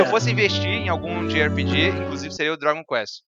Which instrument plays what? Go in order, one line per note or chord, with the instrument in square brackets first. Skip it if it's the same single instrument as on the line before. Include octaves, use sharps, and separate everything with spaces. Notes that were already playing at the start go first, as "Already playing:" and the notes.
Already playing: [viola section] G3 C#4 E4 B4 D5
[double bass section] B2
[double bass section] G2 [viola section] A3 D4 F#4
[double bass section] F#2
[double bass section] F#2 [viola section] A3 E4 A4 D5
[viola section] D3 G3 C#4 F#4 C#5